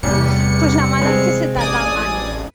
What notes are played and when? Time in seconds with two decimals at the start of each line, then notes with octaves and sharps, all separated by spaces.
0.03 A1 E2 C3 G3 C#7
1.01 G#3 C4
1.56 A1 D5 G#5 D#6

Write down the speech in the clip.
Pues la mala es que se tardan años.